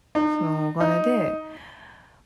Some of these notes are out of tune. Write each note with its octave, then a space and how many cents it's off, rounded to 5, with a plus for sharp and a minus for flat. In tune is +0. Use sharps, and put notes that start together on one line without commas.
D#4 -40
D#4 +10